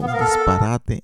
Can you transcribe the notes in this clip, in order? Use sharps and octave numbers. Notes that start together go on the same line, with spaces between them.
B3
F5
A#4
A4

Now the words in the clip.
un disparate